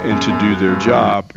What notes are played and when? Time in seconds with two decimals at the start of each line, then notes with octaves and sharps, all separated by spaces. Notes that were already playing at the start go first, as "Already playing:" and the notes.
Already playing: F#2 C#3
0.11 F#2
0.30 F#2
0.50 F#4
0.68 G2
0.87 E3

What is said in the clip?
and to do their job.